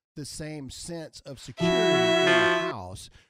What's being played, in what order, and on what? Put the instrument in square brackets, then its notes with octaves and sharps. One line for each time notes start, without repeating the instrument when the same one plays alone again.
[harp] F3 [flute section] E4 F#4 [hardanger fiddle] E5
[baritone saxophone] F3 [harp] C6 C#6